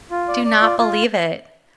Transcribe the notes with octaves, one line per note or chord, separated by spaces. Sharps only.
F4
D5
D5
F4
F4